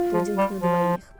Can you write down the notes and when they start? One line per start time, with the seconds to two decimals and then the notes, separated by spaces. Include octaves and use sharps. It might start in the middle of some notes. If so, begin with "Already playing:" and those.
Already playing: F4
0.13 F3
0.37 G3
0.62 F3